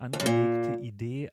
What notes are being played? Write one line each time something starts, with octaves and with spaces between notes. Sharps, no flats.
F2
F#2
A#2